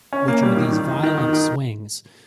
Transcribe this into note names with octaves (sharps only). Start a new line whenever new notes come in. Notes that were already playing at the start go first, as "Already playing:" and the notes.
C#4
A#3
G3
D#3
D#3
D#3
D#3
D#3
D#3